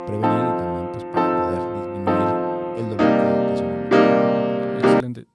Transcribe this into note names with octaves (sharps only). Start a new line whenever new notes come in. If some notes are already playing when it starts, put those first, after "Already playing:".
Already playing: F3 C4
F3 C4 D#4 A4
F3 C4 D#4 A4
F3 C4 D#4 A4
C3 G3 A#3 D#4
C3 G3 A#3 D#4
C3 G3 A#3 D#4